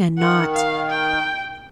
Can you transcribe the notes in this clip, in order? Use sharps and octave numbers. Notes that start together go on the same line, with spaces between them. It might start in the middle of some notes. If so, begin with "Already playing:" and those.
D#3 F#5
F5
G5